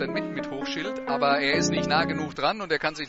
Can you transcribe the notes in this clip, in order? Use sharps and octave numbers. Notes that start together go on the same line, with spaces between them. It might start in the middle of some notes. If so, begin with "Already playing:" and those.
Already playing: F3 G#3 C#4 F#4
E4
D#4
D4
C#4
C4
B3
C#4
F2 D3 F3 G#3 C4 D4
D4
C#4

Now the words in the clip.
dann mit mit Hochschild, aber er ist nicht nah genug dran und er kann sich